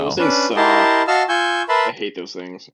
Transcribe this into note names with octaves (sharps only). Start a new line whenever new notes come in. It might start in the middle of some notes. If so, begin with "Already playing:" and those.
C#4 D4 B4
E4 G4 A#4 D#5 A5 C6
F#4 D#5 F5 A5 E6 F6
F4 G#5 C#6 E6 G6
A#4 B4 E5 A5 B5 C6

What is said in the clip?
Those things suck. I hate those things.